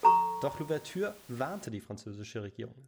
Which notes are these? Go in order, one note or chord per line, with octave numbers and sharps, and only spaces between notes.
A4 A#5 C#6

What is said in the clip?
Doch Louverture warnte die französische Regierung.